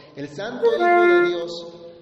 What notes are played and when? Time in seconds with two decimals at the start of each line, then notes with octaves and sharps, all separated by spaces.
0.61 A#4
0.69 D5
0.78 F4